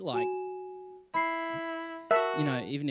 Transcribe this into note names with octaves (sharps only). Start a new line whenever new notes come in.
F#4 G#5 E7
E4 B5 C7
F#4 A#4 E5 A5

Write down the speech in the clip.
like, you know, even